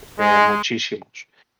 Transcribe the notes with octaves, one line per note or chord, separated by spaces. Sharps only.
G#3